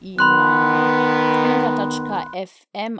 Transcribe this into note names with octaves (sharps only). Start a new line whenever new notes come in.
D#3 B3 B5 C6 F#6